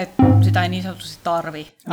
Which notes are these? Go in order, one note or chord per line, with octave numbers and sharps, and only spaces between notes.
G#2 C4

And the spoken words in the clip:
ei, sitä ei niin sanotusti tarvi niin